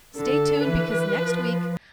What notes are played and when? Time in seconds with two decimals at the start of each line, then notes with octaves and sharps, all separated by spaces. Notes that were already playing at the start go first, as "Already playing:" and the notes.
0.16 D3 A4
0.64 E3 B4
1.12 F3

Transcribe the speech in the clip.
stay tuned because next week